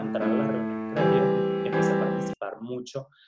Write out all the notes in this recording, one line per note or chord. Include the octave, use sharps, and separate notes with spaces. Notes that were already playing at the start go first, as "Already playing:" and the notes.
Already playing: A2 A3 E4
A2 A3 E4
E3 G3 C4 G4
E3 G3 C4 G4